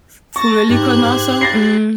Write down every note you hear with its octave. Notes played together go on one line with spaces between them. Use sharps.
A5 C#6 A6 A#6
G#2 G4 C5 F#6 G#6
A6 A#6 C7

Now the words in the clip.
ful veliko odnosov, Mm.